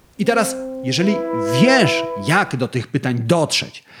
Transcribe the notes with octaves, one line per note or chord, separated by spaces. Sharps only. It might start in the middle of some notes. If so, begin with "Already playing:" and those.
C4
E4 B4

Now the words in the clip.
I teraz, jeżeli wiesz, jak do tych pytań dotrzeć,